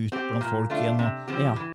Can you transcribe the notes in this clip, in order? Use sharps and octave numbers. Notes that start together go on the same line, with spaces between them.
C4 G4
A#2
A3 D4 F4
C3
F3 C4 G4
E3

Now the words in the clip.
ut blant folk igjen. og ja.